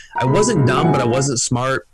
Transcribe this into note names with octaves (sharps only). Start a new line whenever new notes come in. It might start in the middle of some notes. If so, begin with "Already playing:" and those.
A#5
C#2 B2 G#3 B5
C#2 B2 F#3
F#5
A#1 G#2 F3 B3 G#5
F5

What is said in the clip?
I wasn't dumb, but I wasn't smart.